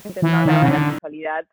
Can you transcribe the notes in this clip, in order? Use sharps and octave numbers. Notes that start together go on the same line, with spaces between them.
E3
D#3
C#3
D3